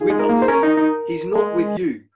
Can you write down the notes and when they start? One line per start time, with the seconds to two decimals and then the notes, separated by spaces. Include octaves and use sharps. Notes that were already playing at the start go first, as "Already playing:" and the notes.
Already playing: D#4 F4 G#4
0.10 G#3
0.19 A#4
0.29 A#3
0.42 C5
0.48 C#4 A#4
0.63 D#4
0.77 D#4
1.35 G#3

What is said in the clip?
with us. He's not with you.